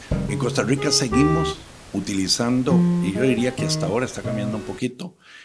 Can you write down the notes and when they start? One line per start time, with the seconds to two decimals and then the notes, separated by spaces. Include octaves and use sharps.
0.11 F1 D#3 G3
0.29 C#3
0.78 G#4
1.12 D2 G4
2.70 F3
3.15 G#3
3.37 C4
3.58 D#3
3.88 D5
4.24 B2
4.52 F#4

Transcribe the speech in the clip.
En Costa Rica seguimos utilizando, y yo diría que hasta ahora está cambiando un poquito,